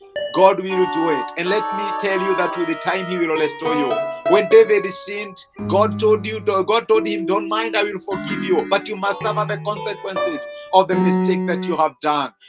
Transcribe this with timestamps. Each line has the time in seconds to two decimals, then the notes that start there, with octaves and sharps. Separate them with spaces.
0.16 D5
0.70 D4 F#4 A#5
1.46 D#4 A4 C#5 D5
2.09 D#4 E4 G4 C#5
2.53 A#4 D#5 E5
3.36 A#4
3.65 B3
3.90 E5
4.26 E5
4.51 C#5
5.59 G#2
6.95 E4
8.10 D#3 G#3 C#4 D4 E5
8.27 G3 B3 D4 E4 F#4
8.59 D4 F#4
9.03 B4 C#5 F5 A5 A#5 C#6
9.21 D#3 F#4 A4 G#5 D#7
9.76 A4 B4 C5 A5 B5
10.16 D5
10.93 F#3